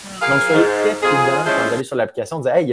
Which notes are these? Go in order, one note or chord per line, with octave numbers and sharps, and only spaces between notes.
G#4 A#4 F5
G#2
F2 C4 F4 G#4
F3 G#3 C#4 E4 C5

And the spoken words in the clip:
Ah Donc, soyez très prudent quand vous allez sur l'application, vous dites Hey, il y